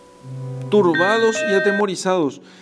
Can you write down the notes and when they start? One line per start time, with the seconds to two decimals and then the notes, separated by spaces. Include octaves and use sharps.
0.22 C3 B3
0.94 G6 A#6
1.35 D#5 E7